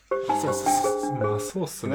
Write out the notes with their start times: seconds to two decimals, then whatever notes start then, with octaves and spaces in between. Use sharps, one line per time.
0.11 G4 C5
0.29 D#4 G#5
0.47 G4 C5
0.66 D4 G5
0.84 G#4 C5
1.03 D4
1.21 G#4 C5